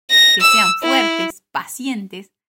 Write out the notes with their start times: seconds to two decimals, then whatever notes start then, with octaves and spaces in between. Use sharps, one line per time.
0.10 A#6
0.41 E6
0.83 E4